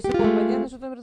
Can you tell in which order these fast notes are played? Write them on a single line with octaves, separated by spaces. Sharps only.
G4 B3 F4 G#3 A3